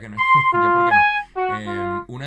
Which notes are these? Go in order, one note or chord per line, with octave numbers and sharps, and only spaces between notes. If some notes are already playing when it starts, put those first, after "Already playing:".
C6
F4
G#5
F#4
F4